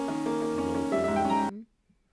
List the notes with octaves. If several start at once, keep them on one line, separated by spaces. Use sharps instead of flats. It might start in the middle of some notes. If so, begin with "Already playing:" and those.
Already playing: A#3 C#4
D#3
A#3
A#3
C#4
C#4
G3 E5
G#2 E5
G5
C#4 A#5